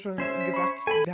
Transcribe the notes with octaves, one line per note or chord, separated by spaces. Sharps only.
C#4 C5 E5
B6
B5 C#6
A4 G#5 B5